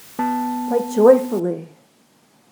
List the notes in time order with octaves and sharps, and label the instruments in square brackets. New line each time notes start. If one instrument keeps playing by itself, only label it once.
[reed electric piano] B3 A5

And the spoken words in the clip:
quite joyfully,